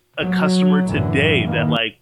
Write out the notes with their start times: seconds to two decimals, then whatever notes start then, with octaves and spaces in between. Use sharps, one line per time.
0.20 F#3
0.86 F#2 A2 D3 E3
1.45 D#3 E3 A#3